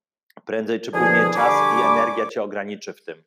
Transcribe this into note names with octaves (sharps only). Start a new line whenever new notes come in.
B2 D3 F3 E4 G#4
D3 G3 G#5 B5 C#6 D6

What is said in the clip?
prędzej czy później czas i energia cię ograniczy w tym.